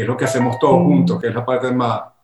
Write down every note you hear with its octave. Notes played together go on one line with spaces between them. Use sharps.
E5
A#5
F3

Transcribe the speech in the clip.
es lo que hacemos todos juntos, que es la parte más,